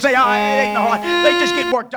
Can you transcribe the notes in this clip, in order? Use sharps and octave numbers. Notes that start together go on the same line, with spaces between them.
G#3
F4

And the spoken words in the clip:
say, oh, it ain't all right. They just get worked